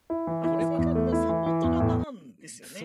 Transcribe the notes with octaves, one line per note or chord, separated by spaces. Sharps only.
E4
E3
E4
E3
E2
A3
E4
E3
E3
E2
A2